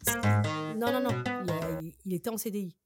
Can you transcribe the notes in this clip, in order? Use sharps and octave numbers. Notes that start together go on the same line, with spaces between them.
A#3
G#2
D#3
C#4
B2
B3
D#3
D#2